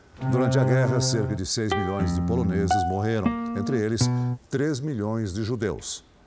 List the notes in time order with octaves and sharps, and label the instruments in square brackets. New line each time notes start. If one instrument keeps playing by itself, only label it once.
[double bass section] C3
[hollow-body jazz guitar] G4
F2
F#5
A#3
B2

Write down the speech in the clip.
Durante a guerra, cerca de 6 milhões de poloneses morreram, entre eles 3 milhões de judeus.